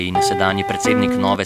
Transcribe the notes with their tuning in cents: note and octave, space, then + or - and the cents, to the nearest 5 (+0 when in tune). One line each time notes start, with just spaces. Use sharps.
G4 +15
B3 +15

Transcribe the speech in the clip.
in sedanji predsednik Nove